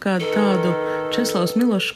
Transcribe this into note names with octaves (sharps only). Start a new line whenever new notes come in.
D#3 A4 B4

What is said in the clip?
kādu tādu Česlavs Milošs